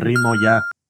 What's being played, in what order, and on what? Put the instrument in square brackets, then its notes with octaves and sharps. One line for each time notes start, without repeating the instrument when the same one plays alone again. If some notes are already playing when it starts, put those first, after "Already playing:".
[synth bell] F6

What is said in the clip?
sí. ritmo, ya